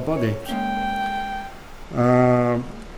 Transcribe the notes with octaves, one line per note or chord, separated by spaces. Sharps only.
C#5
G#3 A#3 C#4 G5